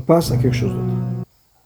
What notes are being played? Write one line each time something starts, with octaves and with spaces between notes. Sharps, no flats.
G#1 D2 B2
B2 F3 F#3